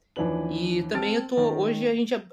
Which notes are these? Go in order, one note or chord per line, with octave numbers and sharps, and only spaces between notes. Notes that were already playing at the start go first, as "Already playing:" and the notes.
D#2 E3 F3 D4 B4 F#7
C4 A5 F6 A6 D7
D#3 C#4 A#4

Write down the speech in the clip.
E também eu tô hoje a gente